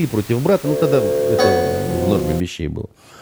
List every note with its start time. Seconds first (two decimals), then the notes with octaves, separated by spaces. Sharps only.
0.64 D2
1.39 B3 C#5
1.87 B2 F3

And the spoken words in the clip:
и против брата, ну, тогда это в норме вещей было.